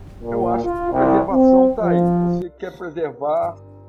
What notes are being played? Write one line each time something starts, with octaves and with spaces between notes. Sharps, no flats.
A#2
F4
C2
C4
F3